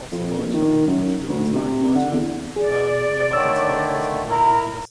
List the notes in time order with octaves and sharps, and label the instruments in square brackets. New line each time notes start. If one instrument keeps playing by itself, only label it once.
[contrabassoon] F2
A#1
D#3
F#2
D2
C3
C3
D3
E2
[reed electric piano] G#4 [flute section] D5
[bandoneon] D3 D#3 A3 [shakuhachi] C#5 [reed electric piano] E6
[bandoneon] E4 A#4 [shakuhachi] A#5